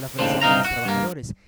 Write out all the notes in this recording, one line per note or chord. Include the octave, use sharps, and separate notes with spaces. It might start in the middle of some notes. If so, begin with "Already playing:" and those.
D#2 A2 C#3 D4 C5
G2 C3 D#4 F5 A#5
F#4
G2 A#3